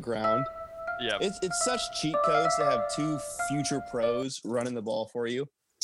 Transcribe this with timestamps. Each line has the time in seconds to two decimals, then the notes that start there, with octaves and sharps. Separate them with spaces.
0.24 E5 E6
0.87 F5 F6
1.50 F5 F6
1.61 E5 E6
1.71 F5
2.14 D5 D6
2.24 E5 E6
2.35 F5 F6
2.45 E5 E6
2.60 D5 D6
3.39 F5 F6
4.03 D5 D6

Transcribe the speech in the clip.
ground. Yeah. It's it's such cheat codes to have two future pros running the ball for you,